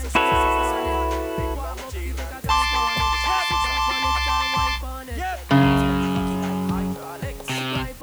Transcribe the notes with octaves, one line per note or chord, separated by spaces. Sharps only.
E4 F#4 A4 B4 C#5
A5 C6 D6
F#2 C#3
C3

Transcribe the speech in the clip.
zessa, she zessa, ride zessa, on man it. Big Warm long up, chain take a and big time slave on it. pocket. Sit down on it and wine on it. Yep. Then bounce on it, cocky like hydraulics. She climb